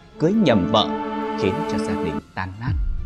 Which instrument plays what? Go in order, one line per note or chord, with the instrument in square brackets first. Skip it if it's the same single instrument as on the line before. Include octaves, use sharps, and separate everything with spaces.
[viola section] A3 D4 A4